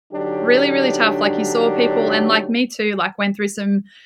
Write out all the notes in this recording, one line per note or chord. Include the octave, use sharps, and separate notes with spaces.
D3 F#3 D4 D#4 G4 C#5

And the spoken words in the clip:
really, really tough. Like you saw people, and like me too, like went through some